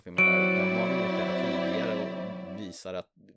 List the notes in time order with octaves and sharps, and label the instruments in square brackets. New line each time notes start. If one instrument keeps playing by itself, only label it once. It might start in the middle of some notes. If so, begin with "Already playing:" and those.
[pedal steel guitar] F#3 [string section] C4 E4 D5 [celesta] D7